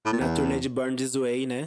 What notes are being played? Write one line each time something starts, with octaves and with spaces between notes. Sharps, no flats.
A2
A#2
E2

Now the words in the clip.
Na turnê de Born This Way, né?